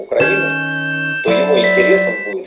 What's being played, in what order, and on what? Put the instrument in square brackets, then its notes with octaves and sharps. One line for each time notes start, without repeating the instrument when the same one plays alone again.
[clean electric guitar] D#3 C#4 [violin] G6 [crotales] E7
[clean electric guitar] F#3 E4 [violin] C5 [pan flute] D5
[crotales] B6